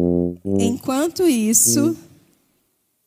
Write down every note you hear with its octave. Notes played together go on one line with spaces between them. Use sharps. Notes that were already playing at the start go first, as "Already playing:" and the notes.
Already playing: F2
G2
A#2